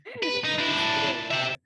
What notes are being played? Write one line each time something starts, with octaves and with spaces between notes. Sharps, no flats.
B4
D#4
D4 E4
G4 E5